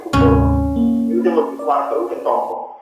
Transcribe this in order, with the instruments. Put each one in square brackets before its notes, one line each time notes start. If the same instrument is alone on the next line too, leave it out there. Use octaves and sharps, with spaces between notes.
[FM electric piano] D2 G#2 C3 [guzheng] C#4
[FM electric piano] A#3
D5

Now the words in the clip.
kumpul. Itu yang lebih suara itu yang sombong.